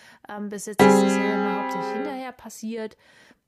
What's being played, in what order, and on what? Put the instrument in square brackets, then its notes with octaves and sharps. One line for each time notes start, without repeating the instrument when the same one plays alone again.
[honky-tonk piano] G3 C4 G#4